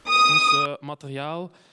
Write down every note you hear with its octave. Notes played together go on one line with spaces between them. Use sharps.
D#6